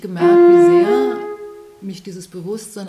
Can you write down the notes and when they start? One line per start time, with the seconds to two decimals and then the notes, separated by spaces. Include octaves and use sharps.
0.19 F4
0.86 G#4